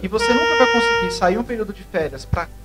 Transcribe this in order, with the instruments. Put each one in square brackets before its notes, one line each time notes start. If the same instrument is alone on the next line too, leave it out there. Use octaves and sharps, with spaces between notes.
[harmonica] A#4